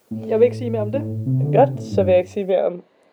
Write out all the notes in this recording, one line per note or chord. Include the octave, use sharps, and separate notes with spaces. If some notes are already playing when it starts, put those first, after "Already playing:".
A2
A2
C3
D3
C3
A2
G2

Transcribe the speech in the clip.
Jeg vil ikke sige mere om det. Godt, så vil jeg ikke sige mere om